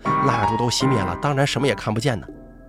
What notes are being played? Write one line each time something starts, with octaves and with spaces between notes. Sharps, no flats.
C3 D#3 G3 C#6
G#5
A#5
C3 D#3 G3 C6
G3